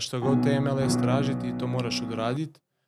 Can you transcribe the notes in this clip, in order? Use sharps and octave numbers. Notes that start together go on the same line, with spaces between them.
B1 B2 F#3 G#5
B1 B2 F#3